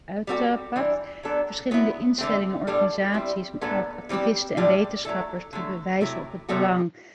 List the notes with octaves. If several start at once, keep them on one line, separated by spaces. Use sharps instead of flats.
G3 C4 F#4 A4
E3 G3 D4
F#3 B3 D4 A4
F#3 B3 E4
D3 A3 C4
A2 G3 D4 A4
G3 C4 E4
A2 F#3 B3 D4 A4
E3 G3 C4 G4
A2 G3 D4
F#3 A3 E4 A4
D3 F#3 A3
C3 F#3 A3 E4
C3 G3 B3 F#4 A4